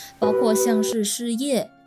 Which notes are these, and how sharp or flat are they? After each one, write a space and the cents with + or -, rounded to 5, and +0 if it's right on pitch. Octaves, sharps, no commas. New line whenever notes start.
G4 -45 B4 +0